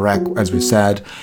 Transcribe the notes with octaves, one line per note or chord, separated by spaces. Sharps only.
F#3 F4
B3 F#4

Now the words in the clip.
rack, as we said,